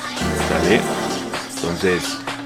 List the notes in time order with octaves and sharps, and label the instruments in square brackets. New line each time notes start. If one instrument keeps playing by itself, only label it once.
[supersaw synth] D#2 F#3 A3 F4 G4 B6